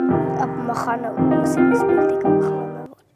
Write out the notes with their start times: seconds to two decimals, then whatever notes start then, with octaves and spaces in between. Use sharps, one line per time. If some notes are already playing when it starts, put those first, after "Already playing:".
Already playing: C4 F4
0.09 F2 C3 D#3
1.17 F2 C3 D#3 C4
1.31 D#4
1.44 D#4
1.57 C4 F4
1.71 A#4
1.80 G4
1.89 F4
1.97 D#4 G4
2.24 G2 D#3 D#4 G4